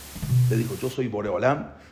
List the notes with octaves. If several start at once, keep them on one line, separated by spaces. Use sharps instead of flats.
D4
D3
B2